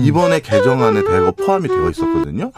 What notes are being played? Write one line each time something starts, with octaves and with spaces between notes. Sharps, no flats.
C#5
C#5
B4
A4
G4
A4
G4
F#4
E4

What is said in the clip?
이번에 개정안에 대거 포함이 되어 있었거든요.